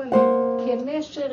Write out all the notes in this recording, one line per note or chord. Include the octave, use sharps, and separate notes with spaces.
A#3 C5 F#5